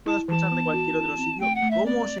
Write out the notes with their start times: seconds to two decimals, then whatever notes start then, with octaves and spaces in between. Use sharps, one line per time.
0.06 E4 A5
0.28 E3 A5
0.51 B3
0.73 F#4
0.96 E4
1.18 C4
1.40 A3 G5
1.55 F#5
1.62 A3
1.70 E5
1.85 C4 D5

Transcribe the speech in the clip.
pueda escuchar de cualquier otro sitio, cómo se